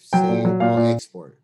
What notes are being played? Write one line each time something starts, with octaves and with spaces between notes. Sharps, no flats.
F#3 G5
A#2
F#3
A#2 F5
A#2